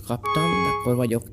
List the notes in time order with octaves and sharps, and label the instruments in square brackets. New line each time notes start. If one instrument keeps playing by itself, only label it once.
[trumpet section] G#4 C#6